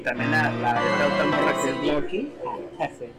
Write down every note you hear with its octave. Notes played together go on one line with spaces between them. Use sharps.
A#2 F3 D#4 F4 E5 D6
E3 G3 D4 C5 C#5 B5 C7
C4 E4 C#6 D#6